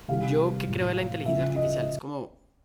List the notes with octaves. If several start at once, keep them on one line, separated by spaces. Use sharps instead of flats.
C3 D#3 G3 F5
A2 F3
C#3 F3 E5
D#5